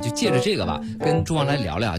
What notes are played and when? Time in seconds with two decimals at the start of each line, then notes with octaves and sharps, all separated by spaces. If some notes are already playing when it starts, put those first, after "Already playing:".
Already playing: D4
0.24 F#3 B3
0.62 D2
1.00 D3 G3 B3
1.38 B2 C#4